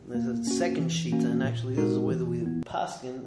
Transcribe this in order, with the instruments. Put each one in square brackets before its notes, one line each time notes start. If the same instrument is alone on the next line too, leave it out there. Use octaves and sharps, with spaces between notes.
[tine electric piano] A#3
C#4 F#4
E3
A#3 C#4 F#4
A#2
G#3 D#4 F#4 A#4
E3
B3 E4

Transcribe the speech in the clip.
There's a second shita, and actually this is the way that we paskin.